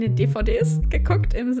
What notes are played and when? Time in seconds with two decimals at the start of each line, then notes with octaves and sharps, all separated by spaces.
0.06 B2
0.20 C#3
0.41 G1
0.61 D#3
0.81 G#1
0.94 B1
1.09 G#2
1.24 D1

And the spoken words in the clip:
den DVDs geguckt, im,